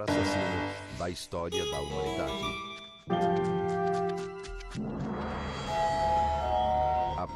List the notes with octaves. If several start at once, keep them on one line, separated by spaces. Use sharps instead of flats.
G1
G#4
B5
F#2
E4
G3
D6
F3 G4 F5 G7
E5 G#5
D#5 F#5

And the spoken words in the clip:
assassino da história da humanidade. A